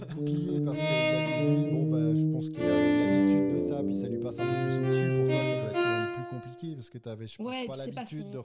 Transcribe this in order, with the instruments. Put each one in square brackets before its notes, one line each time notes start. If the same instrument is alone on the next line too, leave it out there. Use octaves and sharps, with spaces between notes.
[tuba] D3
D3
[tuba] D#3 [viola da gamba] D#4
[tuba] D#3
D3
D#3
[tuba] F2 [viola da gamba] D4
[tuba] G2
F2
G2
A#2
[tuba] C3 [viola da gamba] F4
[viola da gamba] G4
D#4
F4